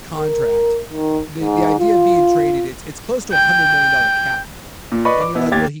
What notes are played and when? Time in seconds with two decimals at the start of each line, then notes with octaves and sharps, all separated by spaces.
0.18 A#4
0.90 D#3
1.40 G#2
1.79 F4
3.32 G5
4.92 A#2
5.05 B4 D5 D#5 B5 C#6
5.21 D6
5.35 B2 B3 E4
5.52 D#2 G4 G#6 A6